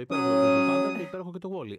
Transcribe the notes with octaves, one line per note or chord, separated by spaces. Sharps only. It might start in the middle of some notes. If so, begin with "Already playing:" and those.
F#3 C#4 D#6